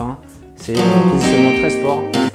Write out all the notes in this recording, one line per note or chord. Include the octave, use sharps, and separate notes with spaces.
E2 F3 F#3
A#3 C4 D#4 G4
C3 A#3 F4